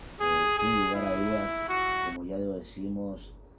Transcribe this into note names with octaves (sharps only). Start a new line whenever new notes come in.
G#4
G#4
E4
F#4